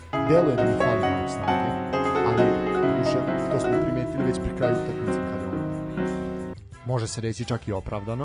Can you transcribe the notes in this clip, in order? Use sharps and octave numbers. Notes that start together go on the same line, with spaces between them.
C#3 E4 G#4
G#4
D#4 F#4
F#3 C4 D#4 F#4
C#5 E5
C#3 D#5 F#5
G#5
F#3 C4 F#5 A5
C#3 G#4 C5
G#4
F#4 A4
G#4
F#3 C4 D#4 F#4
G#4
F#4
C#3 E4
D#4
F#3 C4 E4
D#4
F#4
D#3 E4
F#3 C4
D#3 D#4 F#4
F#3 C4
D#3
F#3 C4